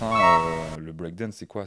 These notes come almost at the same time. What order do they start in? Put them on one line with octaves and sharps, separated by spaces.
C#6 E6 E5 A#5